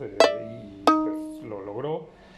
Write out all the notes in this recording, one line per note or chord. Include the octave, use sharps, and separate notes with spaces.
D5 E5
D#4